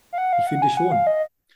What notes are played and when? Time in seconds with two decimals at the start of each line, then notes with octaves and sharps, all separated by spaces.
0.13 F5
0.18 F#5
0.33 F5
0.47 F#5
0.62 G#5
0.77 F#5
0.92 F5
1.07 D#5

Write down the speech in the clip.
Ich finde schon.